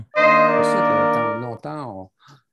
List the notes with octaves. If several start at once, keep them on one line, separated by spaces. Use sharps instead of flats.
D#3 A#3 D4 C5 D#5
A#4 D5